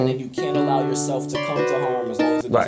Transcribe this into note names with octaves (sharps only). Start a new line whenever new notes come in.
F#4
D3
C#5 D5 B5 C6
F#4 B4 C5
D#4 A#4 A5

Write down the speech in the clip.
and then you can't allow yourself to come to harm as long as it doesn't